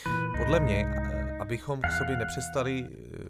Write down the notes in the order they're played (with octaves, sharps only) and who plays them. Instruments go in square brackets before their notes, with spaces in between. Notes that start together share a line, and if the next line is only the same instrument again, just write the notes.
[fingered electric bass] A#2 C#3 E3 [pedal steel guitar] B4
[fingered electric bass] C2 G#2 G#3 [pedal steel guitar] D#4
[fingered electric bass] E2 [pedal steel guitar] F5 F#5 F#6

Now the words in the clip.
podle mě, abychom k sobě nepřestali